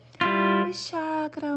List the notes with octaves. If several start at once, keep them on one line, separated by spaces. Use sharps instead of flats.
G3 E4 F4